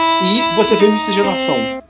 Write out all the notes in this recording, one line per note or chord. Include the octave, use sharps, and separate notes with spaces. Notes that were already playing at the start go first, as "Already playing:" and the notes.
Already playing: E4
E4
D#4
C4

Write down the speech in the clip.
e você vê miscigenação,